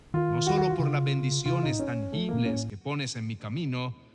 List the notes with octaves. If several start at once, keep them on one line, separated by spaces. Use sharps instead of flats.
D#3 F4
F#4
F#4
F4
C#3
C3 F4
C#3
C3 D#4
A2
C#4
A3
A#3
A#2
A2 C#4